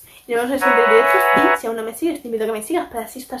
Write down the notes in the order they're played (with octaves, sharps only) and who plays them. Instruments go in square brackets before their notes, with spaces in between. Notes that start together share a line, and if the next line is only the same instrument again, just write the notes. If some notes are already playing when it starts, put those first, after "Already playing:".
[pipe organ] B4 C#5 E5 F#5 G#5 A#5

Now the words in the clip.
Y nos vemos en los siguientes directos. Y si aún no me sigues, te invito a que me sigas para así estar